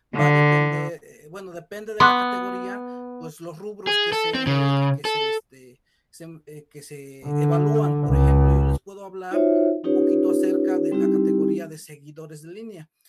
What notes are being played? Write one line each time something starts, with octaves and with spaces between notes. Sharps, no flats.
D3
B3 C6 D6 F#6
G#4
A4
C4
C#3
A4
D3
C#2
D#4 F4 F#4 C5 C#5 E5
C#4 D#4 F4 G4 B4 C#5
G3 C4 D#4 E4 G4